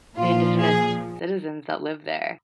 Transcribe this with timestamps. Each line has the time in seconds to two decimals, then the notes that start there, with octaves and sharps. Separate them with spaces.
0.16 A#2 F3 F4
0.59 G#4